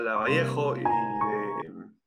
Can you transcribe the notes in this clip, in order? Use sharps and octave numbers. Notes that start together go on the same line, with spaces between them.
C#6
C3 G3 A#3 C6
G#5
A#5
C#6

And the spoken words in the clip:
La Vallejo, y de,